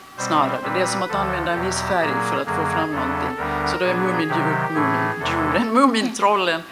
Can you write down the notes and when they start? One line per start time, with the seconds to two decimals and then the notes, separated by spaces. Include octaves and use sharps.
0.17 B2 G3 C4 C5
0.62 A#2 G3 C4 B4
1.09 D2 D3 F3 A4
1.54 E2 B2 F#3 G4
2.00 A#2 F#3 A#3 G#4
2.45 F#2 D3 F#3 A#3 G#4
2.91 E2 C#3 F#3 B3 D4 A4
3.37 D2 D3 G3 B3 D4 A#4
3.82 A#2 F#3 B3 D4 G#4
4.29 C3 D#3 F#3 G4
4.74 A2 E3 A3 G#4
5.19 E2 C3 E3 G#3 A4